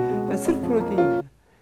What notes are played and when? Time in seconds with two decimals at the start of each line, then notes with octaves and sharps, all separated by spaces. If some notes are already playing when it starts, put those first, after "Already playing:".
Already playing: C#2 B2 C#4 F#4
0.11 G#3
0.28 C#4
0.45 F2
0.63 F3
0.80 A#3
0.98 C#4 F4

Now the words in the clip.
Yani sırf protein ya.